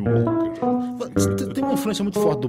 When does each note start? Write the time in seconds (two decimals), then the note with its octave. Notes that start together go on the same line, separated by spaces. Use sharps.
0.06 A#2
0.27 E4
0.62 B3
1.16 G2
1.63 C#4
2.16 G#3